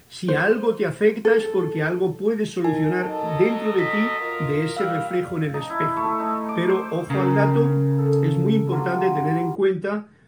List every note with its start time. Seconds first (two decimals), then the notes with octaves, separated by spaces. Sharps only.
0.28 C5
1.25 A4
2.64 D#4 A#4 G#5
3.02 F#3 A4 D#5 A5
3.79 D#6 B6
4.20 F4 A#4
4.77 G3 F5 E6 F6
5.54 D#4
5.70 E4
5.96 A3
6.20 D#4
6.49 D6
6.69 C5
7.10 C#3 A#4 G5
7.98 A4
8.71 F#3 G3 F4